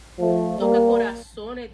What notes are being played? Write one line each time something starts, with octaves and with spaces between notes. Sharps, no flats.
F3 A3
G3 A#3